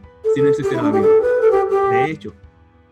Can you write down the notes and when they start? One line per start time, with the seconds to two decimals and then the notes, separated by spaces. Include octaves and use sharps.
0.24 A4
0.37 A4
0.63 G4
0.73 E4
0.82 D4
0.92 G4
1.01 A4
1.22 B4
1.41 A4
1.51 G4
1.70 G4